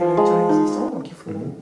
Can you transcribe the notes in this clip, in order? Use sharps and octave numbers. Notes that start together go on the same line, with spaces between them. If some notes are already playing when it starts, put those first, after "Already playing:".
Already playing: F3 F4
G#3
D#4